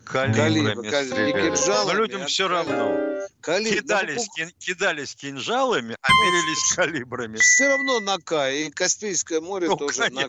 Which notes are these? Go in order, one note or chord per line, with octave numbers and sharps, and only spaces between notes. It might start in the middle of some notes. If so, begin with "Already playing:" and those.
A2
C4
F3
G#3
C5
B3
C#4 D#4 G4 G#4 D5 F5
C6
B6